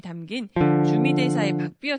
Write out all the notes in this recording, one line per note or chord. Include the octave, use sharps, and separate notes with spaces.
D3 F3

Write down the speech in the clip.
담긴 주미대사의 박비어